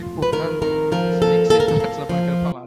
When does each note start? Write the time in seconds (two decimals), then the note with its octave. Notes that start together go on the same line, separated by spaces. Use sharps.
0.22 B4
0.32 D#3 A#4
0.62 D#3 A#4
0.92 F3 A#4
1.21 A#3 A4
1.50 A#3 A4
1.60 A#4
1.68 A4
1.80 A#3
2.09 F3